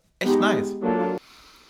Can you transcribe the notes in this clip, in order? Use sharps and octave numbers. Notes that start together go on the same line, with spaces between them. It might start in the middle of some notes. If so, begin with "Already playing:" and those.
G#3 B3 D#4 G4
F#3 A#3 D4 F4 A4